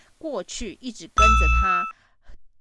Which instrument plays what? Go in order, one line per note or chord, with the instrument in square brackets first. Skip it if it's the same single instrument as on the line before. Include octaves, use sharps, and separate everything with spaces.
[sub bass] A#1 [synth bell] E6 E7